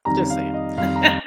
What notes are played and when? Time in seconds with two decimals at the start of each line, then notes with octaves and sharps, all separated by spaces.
0.05 F2 D#3 G3 A#5
0.30 F5
0.54 D#5
0.77 F2 D#3 G3 F5
0.95 A#5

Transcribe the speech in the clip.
Just Yeah. saying.